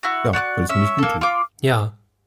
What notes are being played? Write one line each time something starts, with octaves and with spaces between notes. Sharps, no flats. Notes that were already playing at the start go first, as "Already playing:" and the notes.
E4 F#4
F#4 D5 E6 F#6
C#4 E5
A#3 A4
F4 D6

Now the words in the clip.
ja, weil es mir nicht gut tut. Ja.